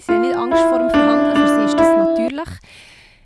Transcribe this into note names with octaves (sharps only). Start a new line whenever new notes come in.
F4
E4
D4
D4
E4